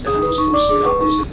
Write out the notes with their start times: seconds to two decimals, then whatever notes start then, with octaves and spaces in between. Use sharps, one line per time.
0.07 G#4 D#6
0.22 B4 D#6
0.38 D#4 C#6
0.53 D5 D6
0.69 G#4 D6
0.85 B4 C#6
1.01 D#4 C#6